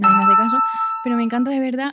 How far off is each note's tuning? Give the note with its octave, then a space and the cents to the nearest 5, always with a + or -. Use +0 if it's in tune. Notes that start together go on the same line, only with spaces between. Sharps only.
A5 +30 E6 +0